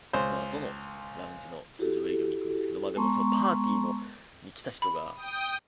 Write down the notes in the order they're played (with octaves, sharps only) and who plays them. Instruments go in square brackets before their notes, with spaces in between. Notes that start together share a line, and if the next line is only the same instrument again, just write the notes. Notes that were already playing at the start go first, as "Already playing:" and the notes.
[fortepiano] C#2 C5
[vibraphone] E4 F#4 G4 A4
G#3 B3 A5 A#5 C6 C#6
[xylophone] B5
[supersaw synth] G5 D#6